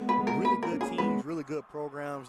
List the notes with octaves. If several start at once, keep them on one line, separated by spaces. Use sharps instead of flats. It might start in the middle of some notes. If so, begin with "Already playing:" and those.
Already playing: G#3 A#3 B3
B4
G#3 B3
A#4
A#3 B4
A#4
A#3 C#4
G#4
G#3 B3 B4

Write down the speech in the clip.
really good teams, really good programs.